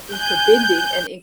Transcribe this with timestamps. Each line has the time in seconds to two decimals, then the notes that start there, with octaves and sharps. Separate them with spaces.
0.12 G#5 F#6 G6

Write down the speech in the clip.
in verbinding en in